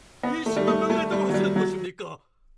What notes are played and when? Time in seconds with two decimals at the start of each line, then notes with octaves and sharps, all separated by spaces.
0.23 B3
0.46 A3
0.56 G3
0.68 A3
0.90 A3
1.12 G3
1.30 F#3
1.34 G3
1.56 F#3